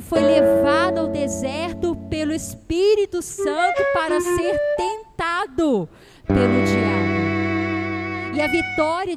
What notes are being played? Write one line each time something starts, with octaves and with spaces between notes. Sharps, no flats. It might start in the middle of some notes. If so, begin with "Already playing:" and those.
F#2 A3 E4 C#5
G4
F5
C#5
F4
F4
D5
A5
G2 E4 F#4
F#5